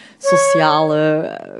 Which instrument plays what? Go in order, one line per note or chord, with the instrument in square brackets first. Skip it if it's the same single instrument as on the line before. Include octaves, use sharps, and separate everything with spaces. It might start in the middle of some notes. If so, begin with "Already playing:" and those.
[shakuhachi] C#5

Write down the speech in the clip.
sociale,